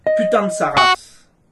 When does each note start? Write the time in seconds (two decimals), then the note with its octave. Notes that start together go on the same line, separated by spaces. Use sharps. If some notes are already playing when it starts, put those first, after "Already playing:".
0.07 D#5
0.78 F#4